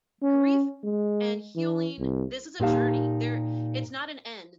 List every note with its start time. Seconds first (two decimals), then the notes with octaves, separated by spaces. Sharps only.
0.23 C#4
0.84 G#3
1.56 E3
1.98 C2
2.60 A#2 D#4 G4 F5 A5